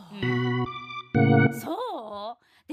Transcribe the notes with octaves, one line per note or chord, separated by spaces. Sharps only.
B2 F#4 B5
D6
A2 C#3 A#3 F#5